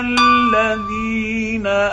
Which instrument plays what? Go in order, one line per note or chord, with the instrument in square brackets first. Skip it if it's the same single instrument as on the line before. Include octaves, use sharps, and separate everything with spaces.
[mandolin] D6